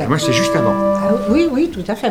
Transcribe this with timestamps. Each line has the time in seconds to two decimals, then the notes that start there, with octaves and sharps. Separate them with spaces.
0.21 E4 D5
0.57 G3